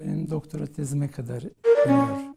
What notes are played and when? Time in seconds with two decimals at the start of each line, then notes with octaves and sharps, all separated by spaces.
1.65 A#4
1.76 D5
1.87 C#4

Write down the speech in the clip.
benim doktora tezime kadar iniyor